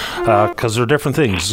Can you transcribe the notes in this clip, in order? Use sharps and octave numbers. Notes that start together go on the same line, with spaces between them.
F4